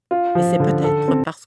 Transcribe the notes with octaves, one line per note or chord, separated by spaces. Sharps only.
F4
F3
D3
A4
C4